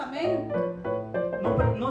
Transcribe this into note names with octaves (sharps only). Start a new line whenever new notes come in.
E5
A2 C#5 D#5
D5
F3 B4 C#5
A2 B4 C#5
F3 C5 D5
C5
A2 B4 C#5
A#4 C5